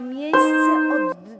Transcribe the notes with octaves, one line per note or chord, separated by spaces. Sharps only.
D#4 C5